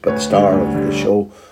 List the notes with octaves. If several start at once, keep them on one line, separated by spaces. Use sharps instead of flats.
D2 B4 C#5
D3 G3
D2
D3 G3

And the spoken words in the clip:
But the star of the show,